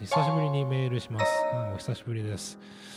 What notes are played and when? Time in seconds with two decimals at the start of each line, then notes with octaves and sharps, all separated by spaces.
0.11 C#5 F5 G#5 A5 C6 C#6
1.19 C#5 D#5 A#5 E6 A#6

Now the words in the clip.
久しぶりにメールします。お久しぶりです。